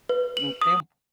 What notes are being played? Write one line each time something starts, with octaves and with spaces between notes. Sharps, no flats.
B4
F#7
D#6